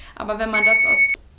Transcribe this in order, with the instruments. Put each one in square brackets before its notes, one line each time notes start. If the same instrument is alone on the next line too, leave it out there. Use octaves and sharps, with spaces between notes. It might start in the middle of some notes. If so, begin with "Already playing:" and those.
[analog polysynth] C#7